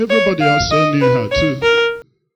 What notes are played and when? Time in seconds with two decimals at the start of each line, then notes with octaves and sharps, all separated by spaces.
0.10 C#5
0.41 F5
0.71 D#5
1.01 B4
1.31 C#5
1.62 A#4